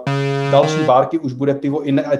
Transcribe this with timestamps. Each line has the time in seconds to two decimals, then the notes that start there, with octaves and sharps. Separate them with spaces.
0.07 C#3
0.63 D#3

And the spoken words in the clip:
další várky už bude pivo i na,